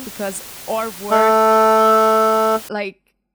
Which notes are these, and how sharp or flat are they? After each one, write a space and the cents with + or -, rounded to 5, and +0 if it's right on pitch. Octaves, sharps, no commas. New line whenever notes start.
A3 +0 A4 +0